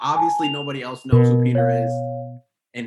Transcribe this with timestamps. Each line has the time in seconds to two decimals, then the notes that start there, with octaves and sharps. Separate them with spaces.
0.16 G#5 A5
0.44 F7
1.12 B2 A#4
1.55 C#5 F5